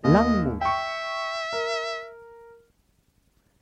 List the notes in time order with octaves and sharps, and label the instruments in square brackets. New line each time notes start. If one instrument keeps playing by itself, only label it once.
[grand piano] D#2 [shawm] D#5
[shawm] E5 [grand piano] G5 C#6
[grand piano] A#4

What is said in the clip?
Langmut. Das